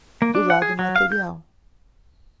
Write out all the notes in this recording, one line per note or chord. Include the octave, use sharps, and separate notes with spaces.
A#3
D4
F#5
G#4
F#3
F5
G6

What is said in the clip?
do lado material.